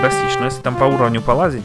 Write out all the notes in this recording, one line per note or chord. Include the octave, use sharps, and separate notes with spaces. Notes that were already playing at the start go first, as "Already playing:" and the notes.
Already playing: G4
F4